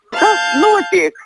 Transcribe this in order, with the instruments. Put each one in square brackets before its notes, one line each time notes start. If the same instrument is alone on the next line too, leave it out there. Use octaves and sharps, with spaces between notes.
[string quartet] F5 A5 G6